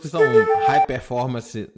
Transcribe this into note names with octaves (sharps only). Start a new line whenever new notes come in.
A4
A4
G5
G5